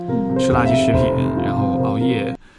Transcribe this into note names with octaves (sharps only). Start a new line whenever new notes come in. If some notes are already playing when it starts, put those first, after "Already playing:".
Already playing: F3
C3 A#4
C3
C5
F1 F5
E5
C3
F1 C5
C3
F3
C3
C5
C3 A#4
F3 A#4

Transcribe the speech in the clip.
嗯，吃垃圾食品，然后熬夜，